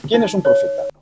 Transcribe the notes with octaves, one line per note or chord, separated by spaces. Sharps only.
D#4
C#5